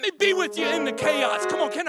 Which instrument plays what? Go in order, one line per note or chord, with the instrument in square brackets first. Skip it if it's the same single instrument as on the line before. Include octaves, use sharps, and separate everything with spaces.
[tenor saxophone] G#3
[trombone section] C#3 C#4 A#4 [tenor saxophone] A3
[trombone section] G#3 [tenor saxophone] C5
[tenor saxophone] F#4